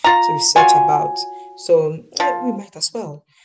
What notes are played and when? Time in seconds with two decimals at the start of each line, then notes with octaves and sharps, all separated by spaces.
0.04 F4 A#5
0.56 F4 F#4 C#5 G#5
2.20 F3